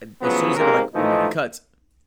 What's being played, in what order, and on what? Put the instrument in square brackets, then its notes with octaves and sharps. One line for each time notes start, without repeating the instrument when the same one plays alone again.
[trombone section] A2 C#3 F3 F#3 B3
B1 G#2 C3 A#3 C4 A#4
E3 F3 A3 D#4